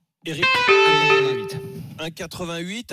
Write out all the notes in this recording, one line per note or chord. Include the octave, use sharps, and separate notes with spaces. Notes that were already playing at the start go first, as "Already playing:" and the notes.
C5
B4
G4 A4
G4